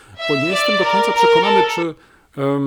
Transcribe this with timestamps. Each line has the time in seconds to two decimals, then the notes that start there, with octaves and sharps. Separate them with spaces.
0.20 E5
0.51 D5
0.81 A#4
1.13 A#4
1.44 A4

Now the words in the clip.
bo nie jestem do końca przekonany, czy